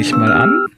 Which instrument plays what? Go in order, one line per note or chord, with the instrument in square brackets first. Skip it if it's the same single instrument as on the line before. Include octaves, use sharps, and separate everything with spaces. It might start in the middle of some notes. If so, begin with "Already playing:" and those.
Already playing: [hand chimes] D4
B3 E6
F6
G4
E6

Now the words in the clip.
ich mal an.